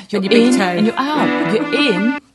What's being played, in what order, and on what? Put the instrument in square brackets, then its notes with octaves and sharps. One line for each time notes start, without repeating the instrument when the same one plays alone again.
[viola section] G3 D4 F4
E3 B3 D4
D4